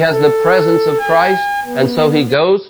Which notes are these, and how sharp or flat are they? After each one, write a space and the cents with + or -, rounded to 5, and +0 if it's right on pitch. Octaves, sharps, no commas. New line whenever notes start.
A4 +10
G#5 -40
B3 -25